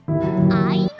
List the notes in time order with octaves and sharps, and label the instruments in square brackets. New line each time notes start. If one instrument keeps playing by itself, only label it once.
[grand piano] D#2 E4
F#3
D#2
F#3